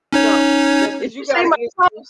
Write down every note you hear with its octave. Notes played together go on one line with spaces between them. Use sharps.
C#4 D#4 C#5